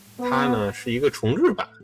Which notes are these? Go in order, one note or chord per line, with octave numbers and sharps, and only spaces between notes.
B3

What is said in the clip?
它呢是一个重置版，